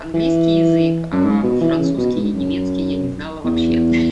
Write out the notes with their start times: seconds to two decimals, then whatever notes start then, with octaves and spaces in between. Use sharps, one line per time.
0.14 E3
1.13 F#2
1.24 G#2
1.43 B2
1.61 E3
1.79 C#3
1.97 B2
2.16 G#2
2.35 F#2
3.44 E2